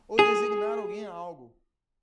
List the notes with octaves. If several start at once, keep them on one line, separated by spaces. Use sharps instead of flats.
G#4